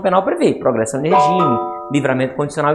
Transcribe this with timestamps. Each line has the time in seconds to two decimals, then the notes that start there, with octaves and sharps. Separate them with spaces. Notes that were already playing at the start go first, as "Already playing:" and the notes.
1.11 A4 D5 F#5 A#5 B5
1.39 F4 D#6 E6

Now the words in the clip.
penal prevê, progressão de regime, livramento condicional